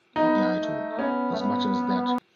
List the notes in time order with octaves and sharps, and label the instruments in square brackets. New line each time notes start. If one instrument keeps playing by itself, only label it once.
[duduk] B3 [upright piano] D#4
[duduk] A3
A3
[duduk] B3 [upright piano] C#4
[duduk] A3
B3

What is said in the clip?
an AI tool as much as that.